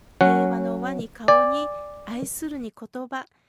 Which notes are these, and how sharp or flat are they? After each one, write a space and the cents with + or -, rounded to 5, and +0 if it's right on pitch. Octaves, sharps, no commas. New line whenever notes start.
F#3 +0 C#4 -10 F#5 +0
D5 +0 G#5 -30